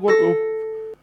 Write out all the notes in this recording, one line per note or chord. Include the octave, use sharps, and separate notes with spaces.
A4 A#6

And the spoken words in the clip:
går upp